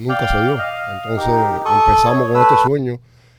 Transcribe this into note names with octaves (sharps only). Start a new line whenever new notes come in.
D5 F5 G5
D#5 F5
D#4 G4 A#4
A4 C#6 D#6
C#5
A3 B4 E6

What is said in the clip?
nunca se dio. Entonces, empezamos con este sueño